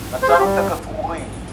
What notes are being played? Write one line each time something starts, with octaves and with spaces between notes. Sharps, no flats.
C5
G#4
C5
G4
G3